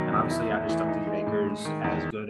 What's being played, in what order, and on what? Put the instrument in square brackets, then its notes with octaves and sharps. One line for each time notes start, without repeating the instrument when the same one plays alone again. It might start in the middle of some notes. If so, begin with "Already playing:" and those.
Already playing: [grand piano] B2 D#3 F#3
E2
E4
A3
E3
D#4
G#3
A2
G#3
D#3
E2